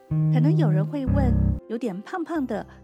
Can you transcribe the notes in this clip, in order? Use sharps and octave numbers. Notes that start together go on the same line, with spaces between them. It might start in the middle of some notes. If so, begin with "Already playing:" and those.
D#3
C2 G2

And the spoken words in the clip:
可能有人会问，有点胖胖的，